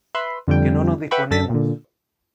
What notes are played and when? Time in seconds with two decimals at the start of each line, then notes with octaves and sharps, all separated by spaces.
0.15 B4 E5 B5 C6
0.48 F2 D3 G3 G5
1.11 B4 E5 F#5 G5 B5 C#6
1.31 F#2 A4 A6 B6
1.50 A#2 D3